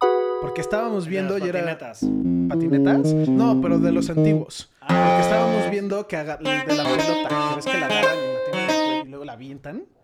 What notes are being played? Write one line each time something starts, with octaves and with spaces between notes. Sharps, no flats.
F#4 G#4 B4 F#5 B5 D#6
G#1
F2
E3
C#3
D#3
C3
A1
D#3
F2
C4
D4
B2
D#4
D3
C4
G#3
C5
F#3
D#4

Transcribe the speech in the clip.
Porque estábamos viendo y era. Patinetas. ¿Patinetas? Sí. No, pero de los antiguos. Ah, Porque estábamos antiguos. viendo que aga- de la pelota, que ves que la agarran y la tienen en el cuello y luego la avientan.